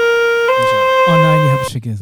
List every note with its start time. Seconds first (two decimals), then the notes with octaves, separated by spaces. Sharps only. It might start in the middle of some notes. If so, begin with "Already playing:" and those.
Already playing: A#4
0.48 C5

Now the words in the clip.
Micha, Oh nein, die habe ich vergessen.